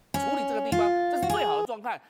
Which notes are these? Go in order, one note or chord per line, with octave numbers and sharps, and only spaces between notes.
C#4
F4
F#4
G#4